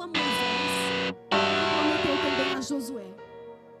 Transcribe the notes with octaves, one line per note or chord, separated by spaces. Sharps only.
F#2 B4
G2 F#4 E5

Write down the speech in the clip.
a Moisés, ele prometeu também a Josué.